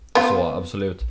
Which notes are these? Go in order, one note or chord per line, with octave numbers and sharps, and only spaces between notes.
B3 F4